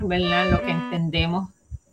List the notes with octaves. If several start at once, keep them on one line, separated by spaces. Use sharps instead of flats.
D5
B3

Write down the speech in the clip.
lo que entendemos